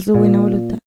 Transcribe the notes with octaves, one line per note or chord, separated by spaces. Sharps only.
A#2